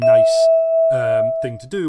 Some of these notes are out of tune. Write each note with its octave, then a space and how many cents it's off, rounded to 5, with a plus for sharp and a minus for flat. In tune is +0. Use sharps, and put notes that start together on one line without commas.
E5 -15